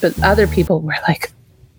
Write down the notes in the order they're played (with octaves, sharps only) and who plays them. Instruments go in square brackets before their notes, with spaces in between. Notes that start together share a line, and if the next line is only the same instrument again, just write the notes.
[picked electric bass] D#2